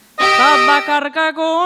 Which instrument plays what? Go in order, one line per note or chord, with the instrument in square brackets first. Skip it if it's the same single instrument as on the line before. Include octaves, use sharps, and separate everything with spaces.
[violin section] G4 E6 D7 [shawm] D#5